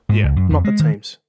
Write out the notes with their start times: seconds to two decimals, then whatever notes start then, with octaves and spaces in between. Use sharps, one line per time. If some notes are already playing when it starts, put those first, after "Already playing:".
0.09 G#2
0.23 C#2
0.36 F#2
0.51 F2
0.65 G#3
0.79 D#3